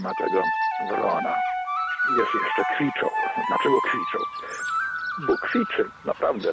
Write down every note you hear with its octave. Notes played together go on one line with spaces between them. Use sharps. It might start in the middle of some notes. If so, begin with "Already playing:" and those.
A5
F#5
G5
G5
G5
F#5
D6
E6
F#6
F#6
E6
C6
D6
C6
A5
F#5
A5
A5
G5
A5
B5
C6
B5
C6
D6
D6
F#6
E6
G6
F#6
F#6
D6
D6
F#6
F#6
E6